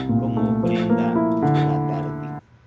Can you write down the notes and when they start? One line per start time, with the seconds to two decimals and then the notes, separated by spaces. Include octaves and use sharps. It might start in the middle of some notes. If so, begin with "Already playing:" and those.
Already playing: C2
0.09 A#2
0.37 A3
0.63 F3
0.90 A#3
1.15 E4
1.42 D3